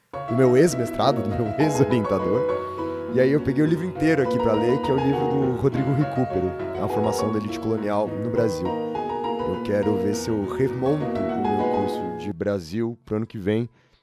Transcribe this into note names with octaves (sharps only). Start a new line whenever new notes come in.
C#3 C#5 C#6
E4 E5
E3 B3 D#4 D#5
D#5
B2 E4 E5
E4 E5
F#3 A#3 C#4 E4 D#5
C#5
C#3 D#5
E4 E5
G#3 B3 D#4 G#4 G#5
G#4 G#5
F#2 B4 B5
C#5 C#6
E3 G#3 D#4 B4 B5
B4 B5
F#2 C#5 C#6
E3 B3 E4 B4 B5
A#2
F#3 C#4
F#2
C#3 E3
A#2 B4 B5
A#4 A#5
A#3 D#4 A#4 A#5
B4 B5
E2 A#4 A#5
G#4 G#5
D#3 A#3 F#4 F#5
F#2
C#3 G#3 C#4 E4
C#3 C#5
D#5
F#3 C#4 C#5
D#5
F#2 E4 E5
F#4 F#5
E3 B3 E4 G#4 G#5
A#4 A#5
A#2 C#5 C#6
A#3 E4
G#2
E3 B3 D#4
D#3 B4 B5
A#3 D#4 A#4 A#5
B2 G#4 G#5
A#4 A#5
A#3 E4 A#4 A#5
B4 B5
A#2 B4 B5
A#3 E4 A#4 A#5
E2
B2 F#3
E2
C#5
B2 F#3 A#3 E4 D#5
E4 E5
A#2 F#4 F#5
G#4 G#5
G#3 B3 D#4 B4 B5
G#4 G#5
A#2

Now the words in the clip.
do meu ex-mestrado, do meu ex-orientador. E aí eu peguei o livro inteiro aqui para ler, que é o livro do Rodrigo Recupero, A Formação da Elite Colonial no Brasil. Eu quero ver se eu remonto o meu curso de Brasil pro ano que vem.